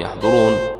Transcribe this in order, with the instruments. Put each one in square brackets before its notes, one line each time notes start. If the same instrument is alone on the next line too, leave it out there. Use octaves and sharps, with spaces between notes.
[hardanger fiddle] C5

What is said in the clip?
yaxduruun.